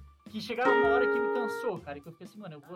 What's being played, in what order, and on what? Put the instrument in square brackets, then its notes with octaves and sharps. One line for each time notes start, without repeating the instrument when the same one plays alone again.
[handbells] C#4 G#4 [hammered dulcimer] A#4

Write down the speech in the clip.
Que chegava uma hora que me cansou, cara, que eu fiquei assim, mano, eu vou